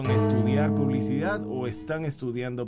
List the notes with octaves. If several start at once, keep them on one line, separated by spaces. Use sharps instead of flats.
G#2 A3